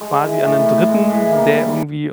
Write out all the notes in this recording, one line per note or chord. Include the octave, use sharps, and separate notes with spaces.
G#3
E3
A2
A2
G#3
E3
A#3
G3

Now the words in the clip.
quasi an einen Dritten, der irgendwie